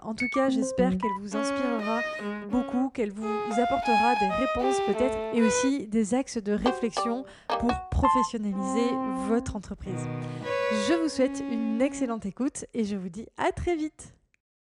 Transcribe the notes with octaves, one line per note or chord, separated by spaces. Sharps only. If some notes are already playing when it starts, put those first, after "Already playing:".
C#7
D6
C4
C5
F#3
B5
C#4
D#5
G#3
C#4
G#4
F5
G#5
D#5
G4
A3
B4
F#4 G4 C5
G3 D5
G3 A#3 D#4
F#4
A5 C6
C4
B2 D#3
B4 C#5
C#4